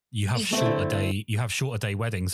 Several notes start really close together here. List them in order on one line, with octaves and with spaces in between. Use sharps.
A3 C4 E4 D3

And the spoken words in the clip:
You have shorter day you have shorter day weddings.